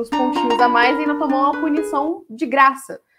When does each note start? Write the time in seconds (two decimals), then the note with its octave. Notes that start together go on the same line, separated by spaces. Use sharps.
0.12 D4 A#5
0.35 F4 A#5
0.50 A#5
0.59 D4 B5
0.83 A#4
1.06 D4
1.30 D4
1.53 B4
1.77 G#4